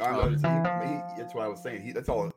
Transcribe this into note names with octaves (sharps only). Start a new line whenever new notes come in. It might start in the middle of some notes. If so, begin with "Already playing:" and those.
D3
E3
F3
E3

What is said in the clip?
I Oh. was, he, he, that's what I was saying. He, that's all.